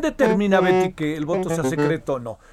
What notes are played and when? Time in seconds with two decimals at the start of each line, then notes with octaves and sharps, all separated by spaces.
0.22 A3
0.52 G3
0.60 F#3
1.33 G3
1.38 F#3
1.50 E3
1.63 C3
1.77 D3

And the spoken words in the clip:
determina, Betty, que el voto sea secreto o no?